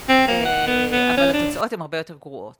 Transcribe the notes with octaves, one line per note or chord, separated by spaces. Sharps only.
C4
A#3
F#5
B3
B3
C#4
D4